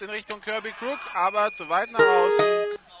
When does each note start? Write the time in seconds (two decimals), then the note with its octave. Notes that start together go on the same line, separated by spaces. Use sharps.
1.99 G#4 A#4
2.39 D#5